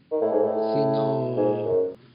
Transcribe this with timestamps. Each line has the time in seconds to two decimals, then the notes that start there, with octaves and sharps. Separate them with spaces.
0.11 D#3
0.21 A2
0.32 G#2
0.42 A2
1.36 G#2
1.65 F#2